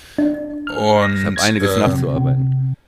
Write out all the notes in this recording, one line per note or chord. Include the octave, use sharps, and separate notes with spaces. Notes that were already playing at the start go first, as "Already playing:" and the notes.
D4
F6
A#6
G#6
C3
C3